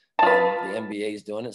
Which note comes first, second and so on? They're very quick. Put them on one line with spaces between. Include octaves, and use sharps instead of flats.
A5 F4 B4